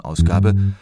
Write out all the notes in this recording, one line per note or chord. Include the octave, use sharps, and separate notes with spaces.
E2
G2